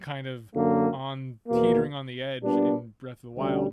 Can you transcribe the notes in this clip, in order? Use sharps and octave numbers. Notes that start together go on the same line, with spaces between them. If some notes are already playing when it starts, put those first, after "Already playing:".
F#2 D3 A#3
E2 B2 A#3
A#2 G3 B3 D4
D2 D3 G3 C#4